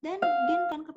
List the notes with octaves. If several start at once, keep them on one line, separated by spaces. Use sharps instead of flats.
F5